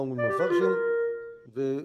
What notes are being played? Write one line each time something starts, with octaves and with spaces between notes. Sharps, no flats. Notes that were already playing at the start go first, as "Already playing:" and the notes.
D5
G4
B4
F4
A#4